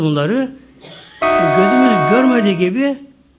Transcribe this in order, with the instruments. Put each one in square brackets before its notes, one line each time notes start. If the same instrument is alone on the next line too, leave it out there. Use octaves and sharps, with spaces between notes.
[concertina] D#4 F#4 C#6 [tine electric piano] E5 D#6